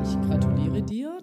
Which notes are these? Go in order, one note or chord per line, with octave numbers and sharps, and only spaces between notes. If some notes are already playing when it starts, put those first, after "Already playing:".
Already playing: D2 G2 C3 G3
E2 C3